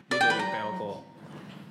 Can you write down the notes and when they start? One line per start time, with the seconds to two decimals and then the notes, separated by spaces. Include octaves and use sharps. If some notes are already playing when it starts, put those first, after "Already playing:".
0.11 D5
0.21 G5
0.30 B4
0.39 A#5